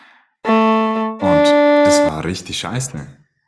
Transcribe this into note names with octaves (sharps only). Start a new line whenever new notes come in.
A3
D4